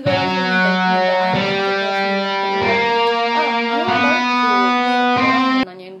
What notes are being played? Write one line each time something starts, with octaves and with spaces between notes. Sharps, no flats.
F#3
G3
A#3
B3
C4